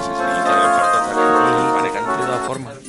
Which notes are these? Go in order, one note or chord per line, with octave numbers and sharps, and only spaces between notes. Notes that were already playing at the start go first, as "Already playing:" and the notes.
Already playing: A3 C#4 F4
A4 C5
C5 D#5
C#5 F5
C5 D#5
A#3 D#4 F#4 A#4
A#4 C#5
A4 C5
A#4
A#4
A3 C#4 F#4 A4
A4